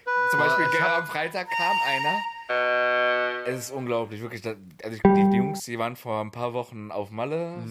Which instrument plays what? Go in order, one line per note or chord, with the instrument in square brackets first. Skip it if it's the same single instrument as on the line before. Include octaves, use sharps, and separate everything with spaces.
[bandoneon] B4
[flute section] A#5
[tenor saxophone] B2
[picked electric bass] G3